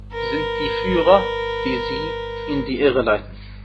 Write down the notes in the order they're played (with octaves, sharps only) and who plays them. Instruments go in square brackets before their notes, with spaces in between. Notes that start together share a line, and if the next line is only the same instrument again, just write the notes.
[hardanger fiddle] A#4 B4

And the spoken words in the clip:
sind die Führer, die sie in die Irre leiten.